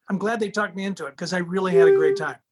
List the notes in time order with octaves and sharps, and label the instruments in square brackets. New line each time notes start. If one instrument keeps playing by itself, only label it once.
[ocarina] G4